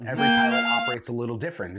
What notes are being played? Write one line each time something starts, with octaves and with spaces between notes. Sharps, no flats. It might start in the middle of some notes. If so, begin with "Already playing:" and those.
A#3 G5
F5